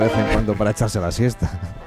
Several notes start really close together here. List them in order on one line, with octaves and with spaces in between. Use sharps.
E4 A#4 D#4 C4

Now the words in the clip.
vez en cuando para echarse la siesta.